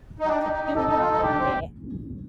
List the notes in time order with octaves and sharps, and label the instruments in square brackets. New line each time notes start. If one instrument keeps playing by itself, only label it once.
[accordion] D#4
[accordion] D4 [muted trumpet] G4
[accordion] D#4
D#4
D#4
[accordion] D#4 [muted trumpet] A4
[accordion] D#4
F4
D#4
[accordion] D4 [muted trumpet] G4
[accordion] C4